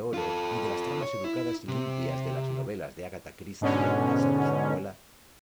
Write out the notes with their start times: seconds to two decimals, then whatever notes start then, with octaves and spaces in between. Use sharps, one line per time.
0.14 F4 A4
1.03 C#5
1.25 E4
1.68 C3
3.61 G#2 B2 D3 C#4